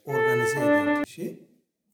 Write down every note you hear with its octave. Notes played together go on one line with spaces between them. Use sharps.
A4
D4